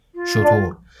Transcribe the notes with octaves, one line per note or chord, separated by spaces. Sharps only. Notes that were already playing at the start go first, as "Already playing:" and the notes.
F4
D4